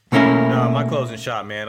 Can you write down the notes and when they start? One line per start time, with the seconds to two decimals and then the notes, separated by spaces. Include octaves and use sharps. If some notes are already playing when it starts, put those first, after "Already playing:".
0.12 B2 A3 A#3 C#4 E4 A#4